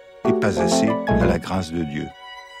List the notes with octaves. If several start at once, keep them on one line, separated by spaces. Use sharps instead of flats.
A3 F#4 G4
F3 A3 G4 G#5
A3 C4
D5 B5
B1 A#2 G#3 A3 G#5 G#6
G3 F4 B4 C7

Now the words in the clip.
et pas assez à la grâce de Dieu.